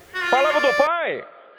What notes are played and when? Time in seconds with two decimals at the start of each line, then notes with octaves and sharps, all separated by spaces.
0.14 F#4
0.23 F4
0.37 F4
0.51 D5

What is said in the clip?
palavra do pai.